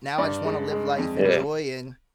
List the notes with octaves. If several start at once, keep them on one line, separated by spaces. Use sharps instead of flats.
G2 D5
G#3
G#3
F2
G3